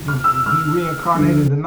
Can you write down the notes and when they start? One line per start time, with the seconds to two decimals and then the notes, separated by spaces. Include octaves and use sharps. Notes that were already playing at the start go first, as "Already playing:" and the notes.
Already playing: E2 C3
0.08 F6
0.24 E6
0.46 F6
1.14 D2 D3 F3 A3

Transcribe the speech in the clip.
can be reincarnated and